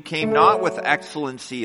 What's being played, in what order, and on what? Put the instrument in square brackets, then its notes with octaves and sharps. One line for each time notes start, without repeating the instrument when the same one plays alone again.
[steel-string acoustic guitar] A3
A4
F#3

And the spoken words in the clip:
came not with excellency